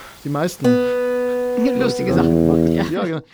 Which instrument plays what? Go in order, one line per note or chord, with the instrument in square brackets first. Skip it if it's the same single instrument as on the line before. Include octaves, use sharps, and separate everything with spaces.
[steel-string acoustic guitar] B3
[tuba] E2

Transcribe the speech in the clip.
die meisten lustige Sachen gemacht. hochgeschrieben. Ja, genau.